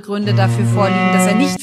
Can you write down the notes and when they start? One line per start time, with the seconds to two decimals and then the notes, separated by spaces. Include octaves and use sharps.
0.23 A#2
0.74 F#3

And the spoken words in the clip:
Gründe dafür vorliegen, dass er nicht